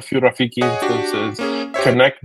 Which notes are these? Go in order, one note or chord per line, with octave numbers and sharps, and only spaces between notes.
G#4 C#5 D#5 F#5 G#5
D4 F#4 G4
A#3 C#4 G#4
G4 C5 C#5 E5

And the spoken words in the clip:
few Rafiki instances, connect